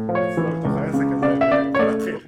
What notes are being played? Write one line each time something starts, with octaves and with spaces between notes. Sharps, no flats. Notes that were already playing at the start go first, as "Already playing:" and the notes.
Already playing: A2
F3
C#5
E3
C#2
C#3
C#3 D5
E5
C#3 D5
C#5
A3 D5